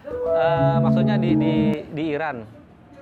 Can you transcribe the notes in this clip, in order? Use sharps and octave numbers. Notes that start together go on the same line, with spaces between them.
B4
E5
D3
C#3
A3
A3
G#4
A4
D#4
D5
G#3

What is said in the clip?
Eh, maksudnya di di di Iran.